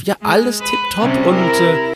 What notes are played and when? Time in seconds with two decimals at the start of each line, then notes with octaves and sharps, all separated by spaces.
0.22 G#3
0.61 B4
1.00 C3 G3 C#4
1.33 E4 A#4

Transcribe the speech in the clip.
Ja, alles tipptopp und äh,